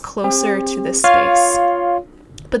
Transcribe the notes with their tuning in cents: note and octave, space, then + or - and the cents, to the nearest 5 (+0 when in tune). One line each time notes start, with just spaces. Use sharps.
C4 +25 G4 +40
F4 +10 C#5 +10 F5 +0